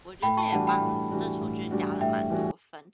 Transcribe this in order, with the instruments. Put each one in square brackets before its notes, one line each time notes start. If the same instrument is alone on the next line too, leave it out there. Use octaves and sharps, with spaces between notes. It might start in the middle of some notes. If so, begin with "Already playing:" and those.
[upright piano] A2 [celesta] G5 B5
[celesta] A5 C#6
[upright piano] E3 G3 D4 F#4 [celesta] F#5 A5
[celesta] G5 B5
[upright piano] A2
E3 G3 D4 F#4
A2
E3 G3 D4 F#4
[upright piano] A2 [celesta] E5 G5
[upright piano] E3 G3 D4 F#4